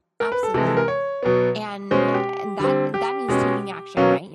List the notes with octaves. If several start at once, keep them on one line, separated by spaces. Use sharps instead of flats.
A#4
B4
A4
C3 E3 G#3 A4
A4
A#4
C#5
B2 F#3 B3
B2 G#3 C#4 C5
G4
D3 G3 C4
G4
B2 G#3 C#4
B2 F#3 A#3 C#4